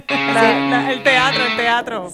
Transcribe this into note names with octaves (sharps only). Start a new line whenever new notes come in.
C#3
D#3
A3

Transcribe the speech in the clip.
la- la- el teatro, el teatro.